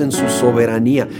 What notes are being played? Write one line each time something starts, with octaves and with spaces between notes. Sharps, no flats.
F#3 A3 C#4